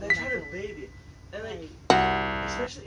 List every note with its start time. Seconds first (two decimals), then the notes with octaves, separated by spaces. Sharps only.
0.10 B6
1.90 C2 F#4